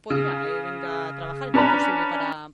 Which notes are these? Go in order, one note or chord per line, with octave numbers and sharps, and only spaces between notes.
C#3
C#4 D4 B4 D5 A#5 B5